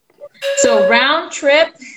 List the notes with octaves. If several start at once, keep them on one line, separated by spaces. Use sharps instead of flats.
C#5
C#5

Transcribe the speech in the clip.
So round trip,